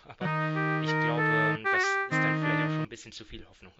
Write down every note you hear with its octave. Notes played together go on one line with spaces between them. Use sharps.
F#3
D#3 D#4
G4
A#4
A4
G4
F#4
G4
D#3 C4
D4